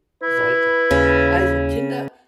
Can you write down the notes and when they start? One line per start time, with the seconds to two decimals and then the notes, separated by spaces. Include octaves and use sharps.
0.22 E4 B4
0.91 D#2 C#3